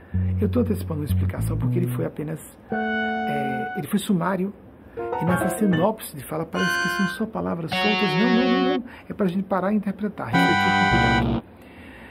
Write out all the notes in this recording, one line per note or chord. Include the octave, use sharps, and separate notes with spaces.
F#2
F#2
A1
B2
A3 F#5
F4 A#4
B4 F#5 A5 A#5
E1 C#5 G#5 C#6 F6 G6
E4 F4 C5 C#5 E5 F#5
A#3 D#4
D#1 B3 A6 F#7
F4 F#6 G6
F#4 C#5
F3 C#4 F#5 G5 B5
G2
C2 A#2